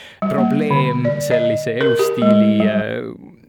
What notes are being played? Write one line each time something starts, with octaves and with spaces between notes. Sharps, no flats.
G3
A#3
D3
D5
D#5
A#4
G4
G#3
G3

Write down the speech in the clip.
probleem sellise elustiili äh,